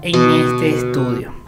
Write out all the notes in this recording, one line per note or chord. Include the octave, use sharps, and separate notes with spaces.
B2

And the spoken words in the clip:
en este estudio.